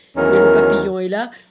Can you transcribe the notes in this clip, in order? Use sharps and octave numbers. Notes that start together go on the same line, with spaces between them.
E2 D#3 F#3 C#4 A#4